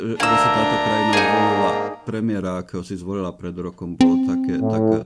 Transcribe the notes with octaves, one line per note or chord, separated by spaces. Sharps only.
D2 A#3 D4 A#5 E6
G#2 A#3 D#4 G#4
C4
A2